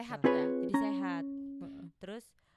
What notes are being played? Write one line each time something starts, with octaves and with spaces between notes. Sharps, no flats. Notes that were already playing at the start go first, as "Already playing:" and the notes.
C4 F4 G#4 B4 C#5
C#4 A#5